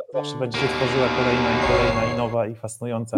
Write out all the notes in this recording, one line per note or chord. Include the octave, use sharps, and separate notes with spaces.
D3
D#2 B2 A#3
G#1 C#5 C7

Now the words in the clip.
Zawsze będzie się tworzyła kolejna i kolejna i nowa i fascynująca.